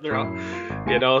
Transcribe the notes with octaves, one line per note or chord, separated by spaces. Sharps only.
A2 A#4 C7
F#2 E4
F4
G#1
C#2 A3 B3 F4 G#5 C#7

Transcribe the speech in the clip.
They're all, you know.